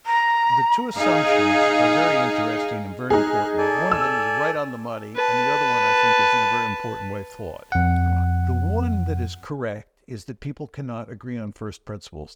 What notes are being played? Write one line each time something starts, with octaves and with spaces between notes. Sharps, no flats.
A#5
D#4 G#4 F5
D#4 G#4 F6 F#6
A4 D5 G#5
E6
B4 A5
F2 F#5